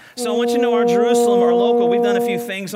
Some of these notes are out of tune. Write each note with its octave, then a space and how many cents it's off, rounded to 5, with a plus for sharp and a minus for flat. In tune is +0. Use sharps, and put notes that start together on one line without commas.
A#3 +40